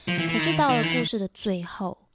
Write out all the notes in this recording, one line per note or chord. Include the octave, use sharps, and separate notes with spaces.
F3
E3
E3
D#3
D#3
E3